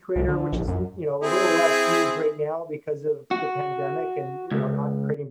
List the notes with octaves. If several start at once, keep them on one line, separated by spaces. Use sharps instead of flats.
C2
D3
A#1
F#2
C4 E4 G#4
F#4
C#2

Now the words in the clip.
creator, which is you know a little less used right now because of the pandemic and you know not creating